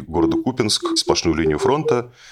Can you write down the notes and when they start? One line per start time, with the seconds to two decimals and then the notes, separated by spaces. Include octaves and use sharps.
0.17 E4
0.82 F4
0.88 E4
1.07 F4
1.25 E4
1.43 G4
1.61 G4
1.85 A#4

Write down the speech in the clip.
города Купинск сплошную линию фронта.